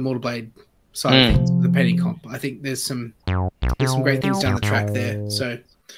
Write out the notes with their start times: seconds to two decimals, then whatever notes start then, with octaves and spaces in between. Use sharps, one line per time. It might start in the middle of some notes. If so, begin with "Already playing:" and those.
1.30 C3 F3
3.27 F#2
3.62 B1
3.80 C3
4.23 G3
4.46 G2
4.62 G#2